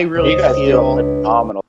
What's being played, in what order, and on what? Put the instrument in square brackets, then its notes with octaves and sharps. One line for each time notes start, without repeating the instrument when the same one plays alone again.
[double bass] C#2 [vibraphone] C5 D#6
[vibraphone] D4 B4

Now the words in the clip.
really feel do a phenomenal